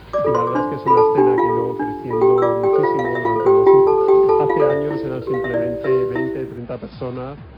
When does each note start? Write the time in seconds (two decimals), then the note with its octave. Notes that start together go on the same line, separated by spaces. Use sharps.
0.13 D5 D6
0.25 F4 A4
0.34 C5 C6
0.47 D6
0.55 D4 C5 C6
0.86 F4 A4 B5
0.97 A4 A5
1.17 D4 G4 G5
1.38 F4 F5
1.48 F4 A4
1.80 D4
2.10 F4 A4
2.21 G4 G5
2.38 E6
2.42 F4 D5 D6
2.64 G4 G5
2.73 A4 C5
2.83 F4 F5
2.99 F5
3.04 F4 E5
3.15 E5
3.25 F4 F5
3.36 A4 C5
3.46 G4 G5
3.67 F4 G4 G5
3.87 A4 A5
3.98 A4 C5
4.08 G4 G5
4.29 F4 A4 A5
4.49 F4 F5
4.60 A4 C5 D5
4.70 E5
4.91 E4
5.22 B4
5.27 G4
5.34 F5
5.44 E5
5.54 E4 D5
5.84 G4 B4 E5
6.15 E4 E5